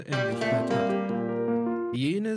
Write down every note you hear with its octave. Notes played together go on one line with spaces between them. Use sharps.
G3 G4
A#2
A3
C4
G3 A#3
G4
A#2
A#4
A#3
F4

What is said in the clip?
Ähnlichkeit hat. Jene